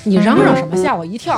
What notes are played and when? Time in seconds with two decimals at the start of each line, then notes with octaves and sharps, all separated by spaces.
0.16 G#3
0.27 A3
0.36 D#3 F#3 C4 C#4
0.73 F#3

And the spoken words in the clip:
你嚷嚷什么？吓我一跳！